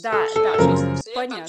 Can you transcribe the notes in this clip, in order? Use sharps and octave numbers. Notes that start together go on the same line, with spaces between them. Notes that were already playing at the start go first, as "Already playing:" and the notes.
A4
A4
A4
F#2 C#3 F3 A#4